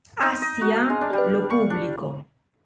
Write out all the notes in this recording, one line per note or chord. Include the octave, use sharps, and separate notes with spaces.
D#4
D#5
F#4
F5
G#3
D4
G3
C#6
D4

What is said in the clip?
hacia lo público.